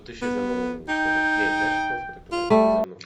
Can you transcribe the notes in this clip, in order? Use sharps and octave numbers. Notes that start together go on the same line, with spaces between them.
B3
D#4 G5
F4
G3 A3